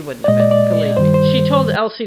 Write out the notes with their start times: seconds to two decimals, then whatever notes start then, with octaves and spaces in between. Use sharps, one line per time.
0.24 D5
0.28 A#2 G#3 D#5
0.40 D5
0.51 D5
0.97 G2 D#3 G3 C5
1.14 C5